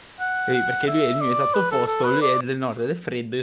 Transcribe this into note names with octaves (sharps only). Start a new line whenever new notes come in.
F#5
F#5
E5
D5
B4
A4
A4
B4
D5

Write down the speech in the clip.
Perché lui è il mio esatto opposto, lui è del nord ed è freddo, io